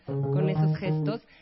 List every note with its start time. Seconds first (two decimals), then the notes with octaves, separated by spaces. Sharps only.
0.08 C#3
0.23 C#3
0.34 D3
0.40 D#3
0.55 D#3
0.85 D#3
1.02 D3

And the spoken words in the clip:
con esos gestos.